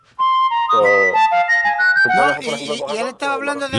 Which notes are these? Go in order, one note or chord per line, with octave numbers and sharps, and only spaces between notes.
C6
A#5
D#6
B6
A5
F5
A#6
G#5
F#6
G6
F#5